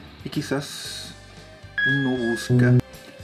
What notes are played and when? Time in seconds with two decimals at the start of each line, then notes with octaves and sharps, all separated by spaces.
1.78 G#6
2.50 B2